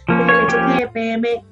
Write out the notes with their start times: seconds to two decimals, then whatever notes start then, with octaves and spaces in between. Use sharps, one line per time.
0.09 F3 A#3 C#4
0.29 C#5
0.48 F3 A#3 C#4 G4